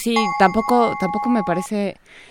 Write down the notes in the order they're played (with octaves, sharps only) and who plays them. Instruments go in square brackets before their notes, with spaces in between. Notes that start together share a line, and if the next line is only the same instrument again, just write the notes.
[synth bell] G#5 C#6 C7